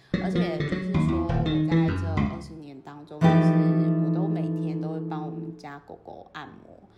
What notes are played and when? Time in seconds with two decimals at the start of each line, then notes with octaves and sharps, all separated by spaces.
0.14 F#3
0.35 F3
0.60 D3
0.72 F#3
0.94 D#2
1.08 E2
1.29 D#1
1.46 D#3
1.71 E3
1.88 F#2
2.17 C#2
3.21 E3 F3 A3 D#4 G4